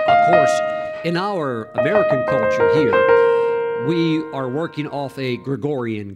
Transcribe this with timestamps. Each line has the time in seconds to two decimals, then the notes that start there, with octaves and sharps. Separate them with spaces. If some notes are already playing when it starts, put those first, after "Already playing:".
Already playing: D#5
0.08 F5
0.33 D#5
1.78 D#5
1.95 D#5
2.10 D#5
2.28 C5
2.43 C5
2.60 A#4
2.77 A#4
2.93 C5
3.09 A#4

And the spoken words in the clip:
of course, in our American culture here, we are working off a Gregorian